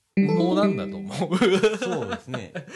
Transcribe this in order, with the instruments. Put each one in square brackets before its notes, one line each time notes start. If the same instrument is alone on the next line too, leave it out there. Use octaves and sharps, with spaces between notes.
[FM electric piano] G3
A4
E4
D#4
G3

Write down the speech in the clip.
右脳なんだと思う。そうですね。